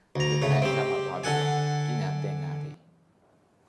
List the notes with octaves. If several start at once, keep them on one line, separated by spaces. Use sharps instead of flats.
D2 A#5
C#3 A3
C4 G4
D3 A4 F#5 G#5